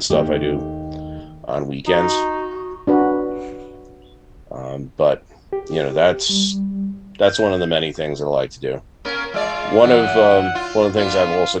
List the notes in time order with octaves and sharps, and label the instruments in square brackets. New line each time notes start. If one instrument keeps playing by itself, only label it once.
[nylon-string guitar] D#2 A3 G4
[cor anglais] D#4 [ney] F#4
[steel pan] D4 F#4 B4
[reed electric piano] G4
G3
G6
[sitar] A#3 C#4 A#4
[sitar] G#3 D5 [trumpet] F4
[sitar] F#2 E3 [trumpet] F#5
[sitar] F4
[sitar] B3 D4 [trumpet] F4